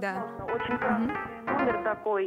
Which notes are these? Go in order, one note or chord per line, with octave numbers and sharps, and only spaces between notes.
C#3 F#3 A#3 C#4
A4 B4
A4 B4
A4 B4
E3 A3 C4 G#4 A#4
G#4
G4 A4
A2 F#3 B3 D#4 F4 G4
F4
F4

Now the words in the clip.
да. возможно. Очень красный номер такой.